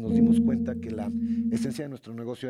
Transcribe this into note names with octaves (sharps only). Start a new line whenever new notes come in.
F2 A3 A#3